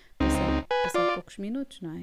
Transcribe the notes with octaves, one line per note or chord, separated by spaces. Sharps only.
C#2 C4 D#4
B4 G#5
F4 D5 D6